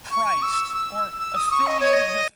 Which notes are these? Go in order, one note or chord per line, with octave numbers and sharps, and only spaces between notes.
C#6
E6
E6
E6
D#6
D#6
C#6
D#5
C#5
D#5